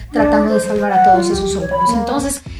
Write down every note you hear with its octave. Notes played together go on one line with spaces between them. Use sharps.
D4
C5
F#5
F4
G4
C#5
B5
A#3